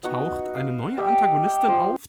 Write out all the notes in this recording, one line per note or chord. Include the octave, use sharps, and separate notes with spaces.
B3 D#4 F#4 C#6
F5
G3 G4 D#5 E5
G5
F3 C5 F5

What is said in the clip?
taucht eine neue Antagonistin auf.